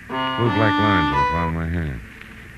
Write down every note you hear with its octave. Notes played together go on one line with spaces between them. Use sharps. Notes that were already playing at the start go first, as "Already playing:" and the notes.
C3
D4
B4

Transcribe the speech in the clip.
Blue black lines on the palm of my hand.